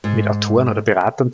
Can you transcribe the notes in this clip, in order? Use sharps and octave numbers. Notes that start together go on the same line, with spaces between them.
G#2